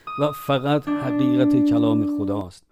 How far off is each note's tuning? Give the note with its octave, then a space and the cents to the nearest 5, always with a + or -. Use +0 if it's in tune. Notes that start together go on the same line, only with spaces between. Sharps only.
D#6 +5
D4 -5